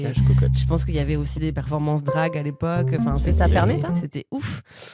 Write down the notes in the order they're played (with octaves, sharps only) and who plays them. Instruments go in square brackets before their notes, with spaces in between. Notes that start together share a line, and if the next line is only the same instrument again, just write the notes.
[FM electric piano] C2
C5
[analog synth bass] C3
A#3
B1
D#2
D#2
G#2
D3
F3